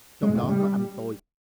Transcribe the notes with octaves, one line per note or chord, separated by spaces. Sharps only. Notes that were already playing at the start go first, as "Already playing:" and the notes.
G#3
G#2
A2
C#3
G3